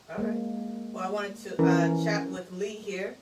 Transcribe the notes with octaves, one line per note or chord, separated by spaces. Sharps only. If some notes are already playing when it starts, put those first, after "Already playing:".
G#3 A#3
E3 F3 C#4 A#4